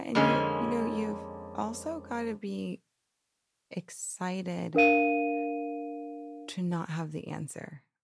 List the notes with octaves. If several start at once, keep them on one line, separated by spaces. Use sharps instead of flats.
F2 D3 G#3 A#3 C#4
D4 A#4 F5 D#7